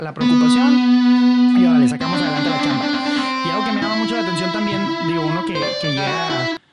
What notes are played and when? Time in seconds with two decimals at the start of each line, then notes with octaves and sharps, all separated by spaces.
0.21 B3
2.01 C4
2.13 D4
2.24 C4
2.35 D4
2.48 C4
2.59 D4
2.70 C4
2.82 D4
2.93 C4
3.05 D4
3.16 C4
3.82 E4
5.55 C5
5.63 D5
5.84 D5
5.97 G4
6.07 F#4
6.30 E4